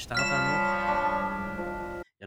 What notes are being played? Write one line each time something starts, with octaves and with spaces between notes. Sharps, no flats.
F3 G3 C#4 C#5 F6 B6 E7
D4
F3 D#5